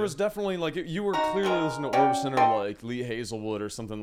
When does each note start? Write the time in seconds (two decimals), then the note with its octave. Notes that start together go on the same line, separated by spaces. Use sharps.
1.13 D#4 F#4 A#5
1.43 B2 D#3 G#3 A#4
1.93 C#4 F#4 D5 G5
2.37 A4 D#5 G5 C6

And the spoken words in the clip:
was definitely like you were clearly listening to Orbison or like Lee Hazlewood or something